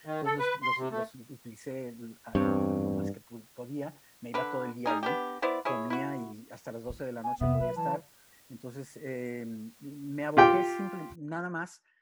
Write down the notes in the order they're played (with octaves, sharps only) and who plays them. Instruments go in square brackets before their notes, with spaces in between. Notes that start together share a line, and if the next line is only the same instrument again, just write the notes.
[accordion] D#3
A4
B4
C6
C3
A3
[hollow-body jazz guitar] E2 C4 C#5 [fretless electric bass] G2
[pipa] D3 B4
G3 G#3 D#4 G#4
B3 D4 G4
B3 E4 C5 D5
E4 G#4 C#5
E4 F#4
[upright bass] E4
[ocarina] G#5
[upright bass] F2 C3 [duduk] B3 [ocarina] E5
[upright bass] F#3 [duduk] B4
[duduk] E3 [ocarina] A5
[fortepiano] F4 G4 G5